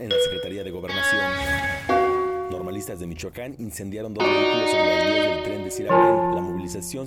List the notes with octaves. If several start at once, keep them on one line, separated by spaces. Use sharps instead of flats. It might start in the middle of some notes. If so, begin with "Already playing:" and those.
B4
C#4
F#4 F5
D#4 F#4 D5
F3 F4 A#4 G#5 A5 B5